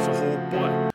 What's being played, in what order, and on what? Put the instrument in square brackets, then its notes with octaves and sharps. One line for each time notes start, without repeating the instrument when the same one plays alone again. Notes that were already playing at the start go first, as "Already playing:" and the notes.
Already playing: [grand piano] C#3 F3 C4 F#4 [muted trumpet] A3
[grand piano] C#3 F3 C4 F#4 [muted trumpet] A3